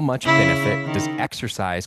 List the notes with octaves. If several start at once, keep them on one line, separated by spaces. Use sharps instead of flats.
C#3 E4
D#3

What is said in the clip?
much benefit does exercise